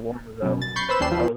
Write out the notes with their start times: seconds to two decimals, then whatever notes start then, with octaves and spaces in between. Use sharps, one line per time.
0.42 F#2 B2
0.62 A6
0.76 B5 C#6 G6 A6 C7
0.89 B4 C5 B5 E6 E7
1.00 D#2 C#4 D4 G4 C7 E7
1.11 F3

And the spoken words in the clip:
warrant was out. I was